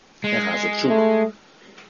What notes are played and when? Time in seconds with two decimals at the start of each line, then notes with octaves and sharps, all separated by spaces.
0.24 G#3
0.89 A3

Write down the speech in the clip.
En gaan ze op zoek.